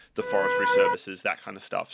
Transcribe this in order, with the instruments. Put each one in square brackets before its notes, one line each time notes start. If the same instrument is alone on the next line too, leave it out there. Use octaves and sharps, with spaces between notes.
[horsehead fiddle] B4